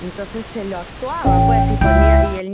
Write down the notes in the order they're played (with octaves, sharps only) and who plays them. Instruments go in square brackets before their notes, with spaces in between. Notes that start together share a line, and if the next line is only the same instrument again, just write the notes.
[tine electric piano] A1 C#4 [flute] G5
[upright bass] C#2 [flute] E4 [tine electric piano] G5